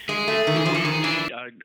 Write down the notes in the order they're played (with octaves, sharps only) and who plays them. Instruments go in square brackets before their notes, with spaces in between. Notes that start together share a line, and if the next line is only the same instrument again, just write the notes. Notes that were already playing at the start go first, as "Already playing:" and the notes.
[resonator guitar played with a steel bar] G#3 [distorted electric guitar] G#4
[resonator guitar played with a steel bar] A3
D#3
E3
F3
[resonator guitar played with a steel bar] E3 [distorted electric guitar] A4
[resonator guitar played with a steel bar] D#3 [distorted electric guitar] G#4
[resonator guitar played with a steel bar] E3 [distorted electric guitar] D4